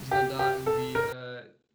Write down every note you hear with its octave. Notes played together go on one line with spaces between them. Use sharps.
G4
G4
A4
A#4